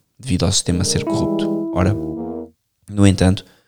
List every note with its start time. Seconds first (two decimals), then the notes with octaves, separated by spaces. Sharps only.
0.67 D3 G#3 A#4
1.07 E3 G3 G#3 E4
1.79 D#2
2.15 E2 A#3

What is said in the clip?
devido ao sistema ser corrupto. Ora, no entanto,